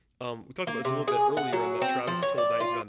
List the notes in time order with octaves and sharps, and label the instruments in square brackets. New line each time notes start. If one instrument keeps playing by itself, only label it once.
[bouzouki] A#3
C3
G#4
F#5
F#3
C4
F3
C#5
D5
F4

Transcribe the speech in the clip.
um, we talked about this a little bit earlier, and that Travis told 92 on